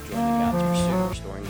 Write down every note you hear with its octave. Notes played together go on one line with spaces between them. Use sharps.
A#3
F3
F#3